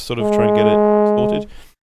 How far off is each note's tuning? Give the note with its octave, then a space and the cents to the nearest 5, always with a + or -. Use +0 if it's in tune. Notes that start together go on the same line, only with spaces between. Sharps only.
G#3 +15